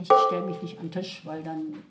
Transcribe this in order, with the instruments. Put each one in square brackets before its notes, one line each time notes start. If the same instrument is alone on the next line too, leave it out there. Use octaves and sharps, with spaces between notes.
[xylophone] A4 C5 G5 D6